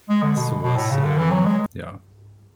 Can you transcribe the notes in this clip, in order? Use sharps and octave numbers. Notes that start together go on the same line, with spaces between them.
G#3
D3
B2
B2
B2
A2
C#3
D3
E3
F#3
G#3